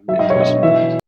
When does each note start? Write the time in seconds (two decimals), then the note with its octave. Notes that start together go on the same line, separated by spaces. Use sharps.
0.08 F#3 E5
0.19 D#5
0.30 C#5
0.36 B2 D#5
0.63 E3 E5